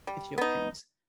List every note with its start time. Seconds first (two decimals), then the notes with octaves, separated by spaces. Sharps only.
0.07 G3
0.38 B3 D#4